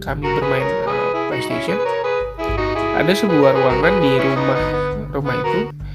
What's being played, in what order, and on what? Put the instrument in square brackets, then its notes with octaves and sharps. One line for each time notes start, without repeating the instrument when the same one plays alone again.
[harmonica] F#4 A#4
G#4 B4
A#4 C#5
A#4
G#4 B4
E4 G#4
D#4 F#4
C#4 E4
G#4 B4
B4
A#4 C#5
G#4 B4
E4 G#4
D#4 F#4
E4 G#4
G#4 B4
A#4 C#5
G#4 B4
F#4 A#4
G#4 B4
G#4 B4
C#4 E4
B3 D#4
B3 D#4
B3
B3
F#4 A#4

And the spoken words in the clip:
kami bermain uh, PlayStation ada sebuah ruangan di rumah rumah itu